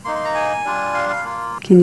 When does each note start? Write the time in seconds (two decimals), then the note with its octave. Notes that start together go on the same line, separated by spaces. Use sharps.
0.05 A#3 D#4 C6
0.15 C6
0.25 A#5
0.35 G#5
0.64 G3 D4 F4
0.94 F5
1.09 F5
1.24 A#3 F4